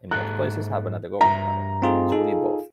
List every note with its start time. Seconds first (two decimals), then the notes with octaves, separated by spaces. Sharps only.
0.11 G#2 A4 A#5 F#6
1.21 G2 E5 A#5
1.82 A3 C4 D#4 F4 G#4
2.12 D#4 F4 G#4 A4